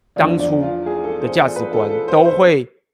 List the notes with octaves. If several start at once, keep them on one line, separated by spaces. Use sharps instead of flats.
E2 D3 F3 D5
D5
F4
G#4
A4
C5
B4
A4
A4
C5
C5